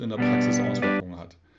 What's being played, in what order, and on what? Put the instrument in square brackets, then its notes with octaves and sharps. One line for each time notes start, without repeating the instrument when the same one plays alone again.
[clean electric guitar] B2 G3 D4 [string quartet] B3
[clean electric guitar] G3 D4 G4 B4 D5